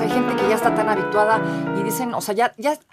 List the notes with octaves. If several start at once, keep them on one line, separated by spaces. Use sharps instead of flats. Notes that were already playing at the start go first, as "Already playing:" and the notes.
Already playing: D3 F3 G#3
B3
A#3
B3
A#3
D3 F3 G#3 E4
A4
B4
B4
C#3 E3 G3 B4
A#4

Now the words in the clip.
Hay gente que ya está tan habituada y dicen, o sea, ya, ya